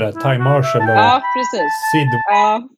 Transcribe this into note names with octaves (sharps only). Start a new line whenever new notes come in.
E4
F#4
E5
A5
G5
B5
A5
A5
A5
B5